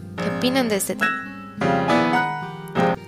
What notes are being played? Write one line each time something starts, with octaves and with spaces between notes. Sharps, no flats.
A#1
E6 F#6 G#6 A#6 E7
F2 C#3 G3 F4
A#1 B3 E4 D5 G#5
F#5 A#5 B5 F#6
A#1 C3 F3 G#3 G5